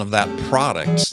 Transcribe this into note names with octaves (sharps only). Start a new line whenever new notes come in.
A3 C4 C#4 G4 A4
E3 F#3 G#4 D5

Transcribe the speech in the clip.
of that product